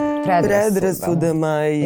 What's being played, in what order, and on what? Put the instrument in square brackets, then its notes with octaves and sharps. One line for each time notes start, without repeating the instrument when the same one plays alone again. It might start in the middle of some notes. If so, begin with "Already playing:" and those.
Already playing: [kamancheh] D4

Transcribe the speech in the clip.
predrasudama, predrasudama ili...